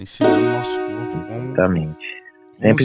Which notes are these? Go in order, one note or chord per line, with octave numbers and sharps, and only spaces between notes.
D#4 F#4